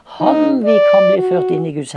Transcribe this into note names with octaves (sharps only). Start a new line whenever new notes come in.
D#4
D5
F#4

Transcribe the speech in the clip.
ham vi kan bli ført inn i Guds